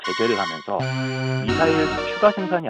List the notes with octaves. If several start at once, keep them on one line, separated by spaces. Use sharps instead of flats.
C6 C#6 F#6 A#6
C3 F#6 D7
G1 F#2 D#4 F#4 E6 F6
A#4 D5
D#4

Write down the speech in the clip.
제재를 하면서 미사일 추가 생산이